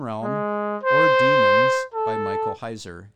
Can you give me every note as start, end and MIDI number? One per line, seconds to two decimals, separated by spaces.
0.20 0.75 56
0.82 1.83 72
1.93 2.52 69